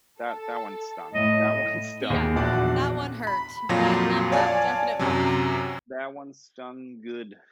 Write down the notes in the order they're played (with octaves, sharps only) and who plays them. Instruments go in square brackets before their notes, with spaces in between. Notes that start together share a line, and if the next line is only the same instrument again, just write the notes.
[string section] A4
[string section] A2 [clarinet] D#5
[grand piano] D#2 G#4
A#1 E2 D4 F#4 D5
[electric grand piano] B5
F2 A#2 F#3 F4 A#6
C#5 D5 F5 G#5 A5
F#2 C3 F#3